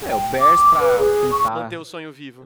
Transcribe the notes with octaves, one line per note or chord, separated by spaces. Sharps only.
G5
D6
B4
G#4
C#6